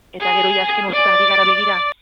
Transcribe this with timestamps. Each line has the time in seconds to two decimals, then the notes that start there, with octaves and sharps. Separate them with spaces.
0.20 G#4
0.93 D5